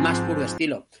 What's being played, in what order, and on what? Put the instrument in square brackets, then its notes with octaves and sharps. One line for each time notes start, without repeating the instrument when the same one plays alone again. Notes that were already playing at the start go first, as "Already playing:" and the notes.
Already playing: [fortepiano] G#2 F3 C4